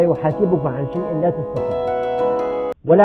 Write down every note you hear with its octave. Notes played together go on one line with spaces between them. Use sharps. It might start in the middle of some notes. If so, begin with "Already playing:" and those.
Already playing: B2 G#3 E5
C#5
C#3 E3 G#3
C#3 G#3
B2 F#3 E5
E5
F#5
E5
C#3 E3 G#3 B4
G#4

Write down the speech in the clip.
يحاسبك عن شيء لا تستطيعه. ولا